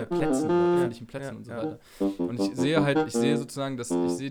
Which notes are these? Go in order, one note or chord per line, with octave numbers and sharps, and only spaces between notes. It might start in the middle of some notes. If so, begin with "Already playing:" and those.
F3
D#3
C3
D#3
F3
D#3
G2
F2
G2
F2
G2
D#3
A#2
F2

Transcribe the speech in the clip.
bei Plätzen oder öffentlichen Plätzen Ja, und so ja. weiter. Und ich sehe halt, ich sehe sozusagen, dass ich sehe